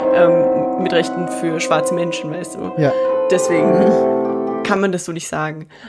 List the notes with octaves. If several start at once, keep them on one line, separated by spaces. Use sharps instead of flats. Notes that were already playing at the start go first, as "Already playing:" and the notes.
Already playing: D#3 F#3 C4 E4 C5
E5
E5
F#5
D#5
C5
B4
C5
C5
A4 B4
G4
A4
G4
C3 E3 A3 C4 F#4
G4
A4
G4
G4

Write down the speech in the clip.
Ähm, mit Rechten für schwarze Menschen, weißt du. Ja. Deswegen kann man das so nicht sagen.